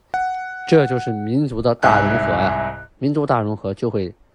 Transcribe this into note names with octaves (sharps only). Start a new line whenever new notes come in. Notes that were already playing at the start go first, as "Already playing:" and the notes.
F#5
C2 G#2 E5 G#5 F#6